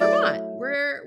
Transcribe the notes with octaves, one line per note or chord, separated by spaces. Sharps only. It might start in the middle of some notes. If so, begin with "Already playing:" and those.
Already playing: F#3 A3 E4 D5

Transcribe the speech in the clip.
Vermont. We're